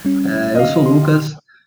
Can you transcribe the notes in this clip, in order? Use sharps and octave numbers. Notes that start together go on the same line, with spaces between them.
G3 C#4
D#5 F5
G4 C6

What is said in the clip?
É, eu sou Lucas,